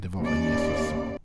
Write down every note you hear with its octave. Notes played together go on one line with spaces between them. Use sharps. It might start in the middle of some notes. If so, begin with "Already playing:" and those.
D#2 C#4 D5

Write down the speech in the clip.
Det var vad Jesus sa.